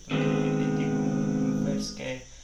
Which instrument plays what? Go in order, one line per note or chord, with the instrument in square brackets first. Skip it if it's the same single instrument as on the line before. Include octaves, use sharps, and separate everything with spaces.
[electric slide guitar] D#3 G#3 B3 C4